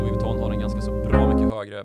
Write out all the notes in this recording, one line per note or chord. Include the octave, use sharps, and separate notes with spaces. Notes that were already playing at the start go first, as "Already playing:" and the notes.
Already playing: A#1 G#2 G3 C5
C#2 C#3 G#3 C4